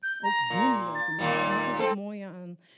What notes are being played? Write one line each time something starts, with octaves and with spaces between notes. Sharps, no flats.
G6
A#5
A#2
A6
D#2 A#2 G3
C4 A4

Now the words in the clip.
ook hun document. En dat is het mooie aan